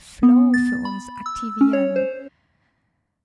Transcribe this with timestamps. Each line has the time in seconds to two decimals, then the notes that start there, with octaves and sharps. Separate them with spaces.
0.23 B3
0.54 A6
0.85 B5
1.26 E6
1.61 C#4
1.73 C#5
1.96 C5